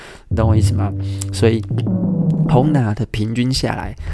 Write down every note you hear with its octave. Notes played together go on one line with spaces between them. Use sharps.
E2
F#2
G2
A2
F#3
E3
D#3
D#3
D#3
E3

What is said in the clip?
你懂我意思吗？所以。红拿的平均下来，